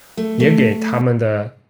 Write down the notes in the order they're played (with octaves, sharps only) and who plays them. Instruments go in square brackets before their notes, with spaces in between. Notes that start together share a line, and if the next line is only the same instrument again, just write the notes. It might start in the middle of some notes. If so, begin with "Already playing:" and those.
[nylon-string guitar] A3
A3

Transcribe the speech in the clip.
也给他们的